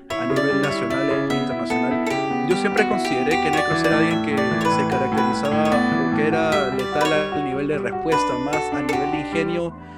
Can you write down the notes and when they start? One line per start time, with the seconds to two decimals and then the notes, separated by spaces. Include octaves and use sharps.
0.10 E4 C#5
0.30 C#3
0.36 D5
0.50 G3
0.63 C#5
0.70 E4
0.90 E4 D5
1.10 C#3
1.30 B3 E5
1.50 E4
1.70 B3 A4
1.91 E4
2.06 A4
2.10 C#3 G4
2.30 B3
2.51 G3 G4
2.71 B3
2.77 F#4
2.91 E4
3.05 G4
3.11 B3
3.31 F#4 G4
3.51 F#4 C#5
3.57 D5
3.71 E3
3.84 D5
3.91 A2
4.11 A2 E5
4.31 A2
4.37 D5
4.51 E3
4.61 C#5
4.65 B4
4.71 A2
4.91 F#4 B4
5.12 A2
5.18 B4
5.32 A2
5.45 C#5
5.51 A2
5.65 C#5
5.71 B3 D5
5.92 E3
6.12 A2
6.32 F#4
6.51 G3 E5
6.72 G3
6.79 D5
6.92 F#4
7.01 B4
7.05 C#5
7.12 G3
7.32 F#4
7.52 G3
7.73 G3
7.92 F#4
8.12 D4 B4
8.32 D4
8.53 F#4 A4
8.72 D4
8.89 A4
8.93 F#4 G4
9.12 D4
9.32 G3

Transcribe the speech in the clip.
a nivel nacional e internacional, yo siempre consideré que Necros era alguien que se caracterizaba o que era letal al nivel de respuesta, más a nivel de ingenio.